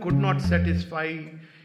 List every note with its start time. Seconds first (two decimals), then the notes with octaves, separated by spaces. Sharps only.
0.10 C#3
0.44 F2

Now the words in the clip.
could not satisfy